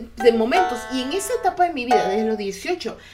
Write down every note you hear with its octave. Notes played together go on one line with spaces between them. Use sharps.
G4
A3 A#4 F#5
F#4 G#4 D#5 F#5